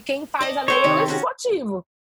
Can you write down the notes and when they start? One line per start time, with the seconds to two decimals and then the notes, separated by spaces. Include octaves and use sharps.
0.41 D5 D#5 A5
0.68 A4 C5 C#5 G5
0.84 C3 D#3
1.08 C#4 F#4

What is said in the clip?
Quem faz a lei é o legislativo.